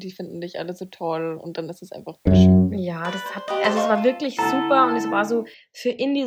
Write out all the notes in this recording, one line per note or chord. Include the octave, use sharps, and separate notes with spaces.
F#2
B4 D5
C5
G4 B4 D#5
A4 C5 D5
D#4 F5 C6 C#6
F4 A4
D3 A3 B3 E4 A4 A#5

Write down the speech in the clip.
die finden dich alle so toll und dann ist es einfach voll schön. Ja, das hat, also es war wirklich super und es war so für in die